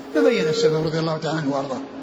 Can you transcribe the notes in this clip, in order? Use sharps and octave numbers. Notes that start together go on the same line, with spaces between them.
A#4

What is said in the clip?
فبين السبب رضي الله تعالى عنه وأرضاه.